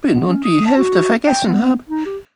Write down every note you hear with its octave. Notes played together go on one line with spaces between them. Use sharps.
B3
C#4
D#6
A5
F#4
G5
B3
D#4
G4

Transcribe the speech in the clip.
bin und die Hälfte vergessen habe.